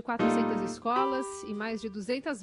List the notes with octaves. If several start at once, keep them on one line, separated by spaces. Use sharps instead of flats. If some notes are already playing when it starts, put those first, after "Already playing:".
A#2 G3 A3 A#3 D#4 F4
G4 B5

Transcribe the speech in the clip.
400 escolas e mais de 200